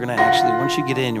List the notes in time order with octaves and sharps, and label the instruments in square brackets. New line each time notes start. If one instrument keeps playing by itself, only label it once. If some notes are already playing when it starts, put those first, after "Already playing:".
[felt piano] F4 F#5 C6 A#6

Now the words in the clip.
gonna actually, once you get in,